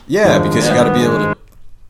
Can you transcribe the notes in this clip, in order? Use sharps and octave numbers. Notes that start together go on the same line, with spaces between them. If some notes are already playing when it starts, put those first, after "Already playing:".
G#1 G2 F3 G#3
B3
G#3